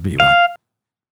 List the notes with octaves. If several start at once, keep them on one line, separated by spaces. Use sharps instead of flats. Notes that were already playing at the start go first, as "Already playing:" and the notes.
F5